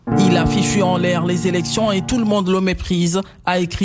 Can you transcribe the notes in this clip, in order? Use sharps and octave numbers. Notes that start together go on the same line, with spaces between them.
A#2 D3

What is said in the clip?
Il a fichu en l'air les élections et tout le monde le méprise, a écrit